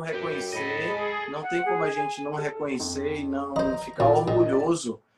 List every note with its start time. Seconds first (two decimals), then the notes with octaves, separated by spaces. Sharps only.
0.12 F#2 G4 B4
0.53 A2 A4 D#5 B5
0.88 G#3 G#4
1.43 F#5
1.65 G#4
1.96 G#5
2.38 A4
2.80 F2
3.56 C5 D#5 A#5
4.00 A#2 E4 F4 D5
4.28 A#2 F3 D#5
4.53 G4 D5